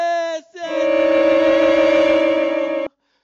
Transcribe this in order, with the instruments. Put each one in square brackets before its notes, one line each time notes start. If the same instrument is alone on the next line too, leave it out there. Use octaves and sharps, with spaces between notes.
[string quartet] D#4 E4 C#5 D5